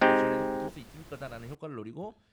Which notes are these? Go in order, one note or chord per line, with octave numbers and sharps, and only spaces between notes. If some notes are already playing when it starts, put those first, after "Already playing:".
G#3 C4 D#4 G4